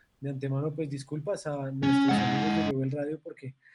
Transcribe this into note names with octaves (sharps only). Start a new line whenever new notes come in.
C#4
G#3 F#5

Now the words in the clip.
de antemano pues disculpas a nuestros amigos de Jovel Radio porque